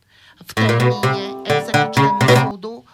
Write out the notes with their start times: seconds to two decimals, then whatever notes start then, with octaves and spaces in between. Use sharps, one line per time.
0.57 A2
0.69 A#2
0.80 B2
1.03 C3
1.50 D3
1.74 D3
1.97 C#3
2.21 C3
2.28 B2
2.36 C3